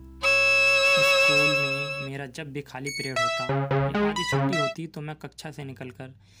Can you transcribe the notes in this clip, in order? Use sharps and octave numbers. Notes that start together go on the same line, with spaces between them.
C#5 E6
C#7
E5
C#3
C#3
G#3
B5
C#3
E5